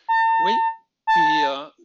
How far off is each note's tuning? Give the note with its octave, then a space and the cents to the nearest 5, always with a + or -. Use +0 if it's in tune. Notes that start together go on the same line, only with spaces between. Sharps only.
A5 +45
A5 +5